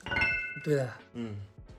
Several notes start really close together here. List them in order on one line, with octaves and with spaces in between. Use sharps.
F7 F#6 C7 E7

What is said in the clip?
对的，嗯。